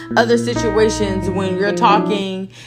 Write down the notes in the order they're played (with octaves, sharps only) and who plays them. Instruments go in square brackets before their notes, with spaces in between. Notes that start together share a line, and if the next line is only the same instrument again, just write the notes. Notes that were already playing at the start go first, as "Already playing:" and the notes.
Already playing: [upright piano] E4
[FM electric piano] A#2
A#2
[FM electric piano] A#1 [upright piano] D#4
[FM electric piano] A#1
G#2
F3
F3
F3
[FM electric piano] F#3 [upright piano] D4 E4